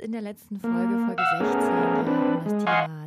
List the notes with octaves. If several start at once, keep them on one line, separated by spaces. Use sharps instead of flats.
A#3
F5 F#5 E6
A3 B3 C#4 G#4 A#4
C4 D4 B4
G#3
D#5 F5 F#5 G#5 C6 C#6